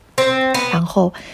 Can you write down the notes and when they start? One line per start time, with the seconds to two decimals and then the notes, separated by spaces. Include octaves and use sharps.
0.18 C4
0.54 B3